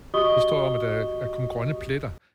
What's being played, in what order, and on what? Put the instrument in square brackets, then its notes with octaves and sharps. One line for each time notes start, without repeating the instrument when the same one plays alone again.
[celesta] F#4 G4 D#5 C#6 D#6 G7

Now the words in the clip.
historie om, at der er kommet grønne pletter